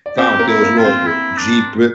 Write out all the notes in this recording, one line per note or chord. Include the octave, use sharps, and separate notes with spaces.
D5
C4 G4 C5
A#3 A#4
E4
A#3 A#4
F4
C4 C5
E4
D4